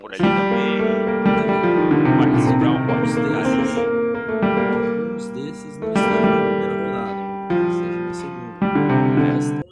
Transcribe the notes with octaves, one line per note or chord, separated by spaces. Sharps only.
F3
G3
A#3
A3
A#3
G3
A3
G3
F3
D#3
D3
C3
D3
A#2
C3
D#3
D#3
A#3
A#3
A#3
A#3
C4
A#3
A#3
A#3
A3
G3
A#3
A3
G3
A#3
A3
G3
F3
G3
D3
C3
D3